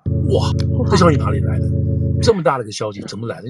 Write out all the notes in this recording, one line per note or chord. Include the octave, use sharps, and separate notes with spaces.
F2 A2 C#3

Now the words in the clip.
哇，这消息哪里来的？这么大的一个消息怎么来的？